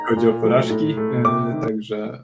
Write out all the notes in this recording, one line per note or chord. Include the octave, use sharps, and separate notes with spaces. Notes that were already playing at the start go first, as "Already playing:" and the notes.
Already playing: A#5
A#2
F#3 A3
A2
A3
C3 D6
D#3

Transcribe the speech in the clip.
chodzi o porażki, także